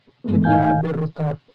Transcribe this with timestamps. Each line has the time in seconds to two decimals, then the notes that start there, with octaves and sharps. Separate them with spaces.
0.24 G2 G#3 A3 B3
0.44 A2 D#4 F5 G#5 G6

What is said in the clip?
quería derrotar